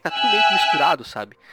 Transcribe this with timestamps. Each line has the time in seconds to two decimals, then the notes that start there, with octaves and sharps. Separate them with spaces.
0.12 E5 G5 G#5 E6 F#6